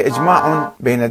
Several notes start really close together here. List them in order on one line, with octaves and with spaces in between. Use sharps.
G#3 A#3 D4